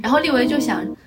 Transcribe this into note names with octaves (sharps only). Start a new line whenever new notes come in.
C5
E4
D#4
G4
A#3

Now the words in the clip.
然后利维就想。